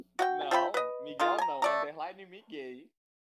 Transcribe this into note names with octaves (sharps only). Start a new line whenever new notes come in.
F#4 F#5 G5
F3 E5 G5 B5
B4 D#5
D#3 G#3 F4
G#5 A#5
A3 D5 A#5